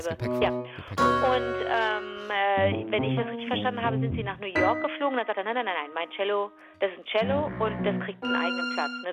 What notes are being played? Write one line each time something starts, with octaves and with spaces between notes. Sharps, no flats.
B2
D#2 B2 C#4 F#4 B4 C#5 D#5
G2
A2
C3
A#3
G#2
C3
E1
D#4 B6
F1 G2 G3
B1
B2 F#3
B3 F6 F7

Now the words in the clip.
drüber, Gepäckfach. Ja. Gepäck. Und ähm, äh, wenn ich das richtig verstanden habe, sind sie nach New York geflogen. Dann sagt er, nein, nein, nein, nein, mein Cello, das ist ein Cello und das kriegt einen eigenen Platz. Ne?